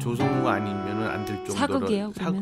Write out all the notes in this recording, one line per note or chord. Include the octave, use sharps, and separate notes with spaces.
A2 G3 D4 E4 F#4 D5 G5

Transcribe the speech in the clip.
조성우가 아니면은 안 될 정도로 사극이에요, 사-?